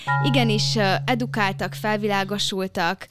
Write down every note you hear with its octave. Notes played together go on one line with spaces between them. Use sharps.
C#3 G#5 B5 F6 A#6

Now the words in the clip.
igenis edukáltak, felvilágosultak.